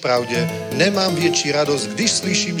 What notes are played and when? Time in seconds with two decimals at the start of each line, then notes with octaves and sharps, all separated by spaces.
0.17 A5
0.34 E3
0.49 A2
0.71 G#3
0.94 D#5
1.08 F4
1.21 G5
1.65 C4
1.78 G#3
2.02 E2
2.23 G#3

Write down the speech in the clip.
pravde, nemám větší radost, když slyším,